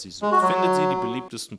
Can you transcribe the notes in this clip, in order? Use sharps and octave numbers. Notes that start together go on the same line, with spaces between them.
G#3
F#4
F#3